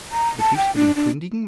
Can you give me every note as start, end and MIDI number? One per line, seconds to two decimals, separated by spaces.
0.12 0.29 82
0.40 0.55 81
0.57 0.71 79
0.76 0.95 62
0.95 1.10 62